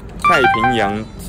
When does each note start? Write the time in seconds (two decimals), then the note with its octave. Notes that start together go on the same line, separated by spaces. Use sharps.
0.24 D6
0.34 F6
0.44 G5
0.54 C6
0.64 G5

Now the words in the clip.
太平洋